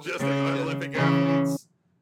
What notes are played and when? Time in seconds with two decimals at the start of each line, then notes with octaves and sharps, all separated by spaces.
0.18 C#3
0.94 C#3 E3 C#4